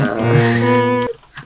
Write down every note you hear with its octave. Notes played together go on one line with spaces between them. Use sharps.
A#2 A#3
B3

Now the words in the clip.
Uh,